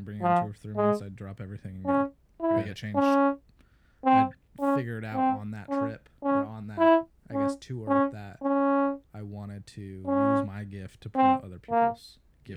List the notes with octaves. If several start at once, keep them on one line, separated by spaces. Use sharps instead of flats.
F3
G#3
C#4
E4
C#4
C4
C#4
C4
C#4
C#4
E4
C#4
C#4
C#4
C#4
C4
A#3